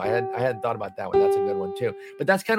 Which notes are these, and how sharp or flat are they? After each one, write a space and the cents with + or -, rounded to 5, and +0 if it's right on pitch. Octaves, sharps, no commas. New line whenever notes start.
G4 -35
G4 +10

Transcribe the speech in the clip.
I had I hadn't thought about that one. That's a good one too. But that's kind